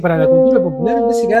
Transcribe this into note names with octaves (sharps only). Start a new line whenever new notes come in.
C4
A#3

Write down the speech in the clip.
para la cultura popular me parece que ha